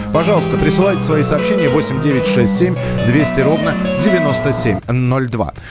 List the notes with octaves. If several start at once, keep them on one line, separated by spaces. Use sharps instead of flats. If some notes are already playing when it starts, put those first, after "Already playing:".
Already playing: G#2
G#4
E3
G4
G3
G4
B2 G#4
F#3 A4
A3 B4
B4
G#2 A#4
D#3
B4
G3
B2
C#5
F#3
D5
B3
E5
A2 D#5
D#5
D5
F#3
C#5
B3
E5
A#2 E5
F3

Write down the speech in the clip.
Пожалуйста, присылайте свои сообщения 8967 200 ровно 9702.